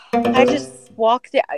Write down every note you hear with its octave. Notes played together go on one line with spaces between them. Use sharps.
A#3
A#2
B2
C3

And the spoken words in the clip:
I just walk. The,